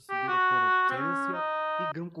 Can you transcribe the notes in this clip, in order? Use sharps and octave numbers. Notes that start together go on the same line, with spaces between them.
G4
F#4
C4
C#4
D#4